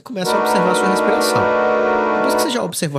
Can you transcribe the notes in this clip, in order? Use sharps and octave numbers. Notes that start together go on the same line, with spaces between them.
A3 D4 D#4 F#4 A#4 B4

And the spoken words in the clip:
começa a observar a sua respiração. Depois que você já observou